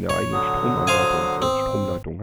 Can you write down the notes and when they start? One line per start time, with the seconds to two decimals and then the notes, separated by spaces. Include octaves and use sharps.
0.09 F2 C#5
0.32 D1 B1 D3 F#3 D4 D#6
0.87 C5 F5 G#5
1.42 G#1 B3 C4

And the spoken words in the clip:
der eigenen Stromanleitung, äh, Stromleitung